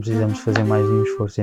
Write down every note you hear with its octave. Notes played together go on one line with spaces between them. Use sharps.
A#3
C4
C4
G4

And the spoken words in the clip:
precisamos fazer mais nenhum esforço.